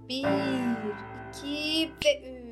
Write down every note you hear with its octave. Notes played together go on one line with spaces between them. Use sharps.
A1 A2 G3 D5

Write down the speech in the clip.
Bir, iki ve